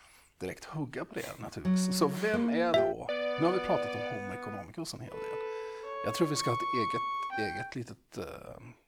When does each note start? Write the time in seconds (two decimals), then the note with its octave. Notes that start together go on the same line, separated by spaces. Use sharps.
1.65 F#3
2.33 A#3
2.74 F4 G4 E5 G5
3.09 B3 D5
5.09 A4 B4
5.85 C#5
6.38 C#6
7.31 G5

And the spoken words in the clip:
direkt hugga på det naturligtvis. Så vem är då, nu har vi pratat om Homo economicus en hel del. Jag tror vi ska ha ett eget, eget litet uh,